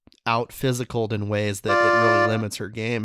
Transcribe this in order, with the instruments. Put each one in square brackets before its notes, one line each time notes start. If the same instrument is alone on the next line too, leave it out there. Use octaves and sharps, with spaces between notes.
[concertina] F4 D5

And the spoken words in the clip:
out physicaled in ways that it really limits her game.